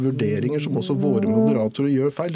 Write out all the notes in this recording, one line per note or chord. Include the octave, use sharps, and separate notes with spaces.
D3
D3
F#3
G3
A3